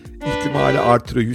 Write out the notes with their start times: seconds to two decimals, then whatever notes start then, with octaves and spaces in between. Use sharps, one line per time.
0.22 D4 B4
0.53 G4 B4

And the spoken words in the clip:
ihtimali artırıyor.